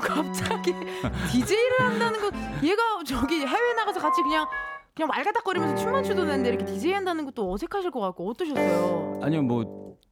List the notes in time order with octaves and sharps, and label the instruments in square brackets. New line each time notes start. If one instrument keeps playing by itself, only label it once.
[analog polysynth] F#3 B5
C2 B2
G#4
G#3 D#4 A4
G#1 A2 C4 E7
[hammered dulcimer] A#3
D#5
F5
B3
C6
D#3
C#5
[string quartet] A#2 D#3 A4 [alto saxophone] G3
[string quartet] F#2
[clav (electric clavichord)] G1 D4